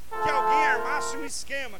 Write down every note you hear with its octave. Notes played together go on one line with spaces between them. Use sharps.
A3 C4 F4 A4
A#4